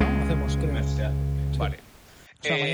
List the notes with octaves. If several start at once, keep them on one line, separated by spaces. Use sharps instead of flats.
C#2 C#3 G#3